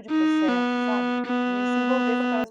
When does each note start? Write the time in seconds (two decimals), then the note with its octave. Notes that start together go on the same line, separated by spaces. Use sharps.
0.11 D#4
0.48 B3
1.26 B3